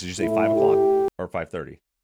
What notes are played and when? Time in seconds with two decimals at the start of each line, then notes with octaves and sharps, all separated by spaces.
0.19 A2 A3 E4
0.55 G4